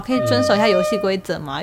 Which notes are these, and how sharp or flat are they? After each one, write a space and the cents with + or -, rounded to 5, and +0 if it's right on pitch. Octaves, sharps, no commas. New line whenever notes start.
D#5 -35